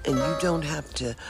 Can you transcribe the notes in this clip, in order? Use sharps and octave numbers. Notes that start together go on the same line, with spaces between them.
C#4 D#4 C#5 D5 E5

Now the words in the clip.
And you don't have to